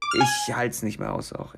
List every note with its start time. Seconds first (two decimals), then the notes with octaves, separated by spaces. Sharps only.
0.02 D6
0.11 F6
0.21 G#5